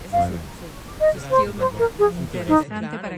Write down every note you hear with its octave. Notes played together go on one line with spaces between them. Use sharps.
F5
D#5
C5
C5
A#4
G#4
D#4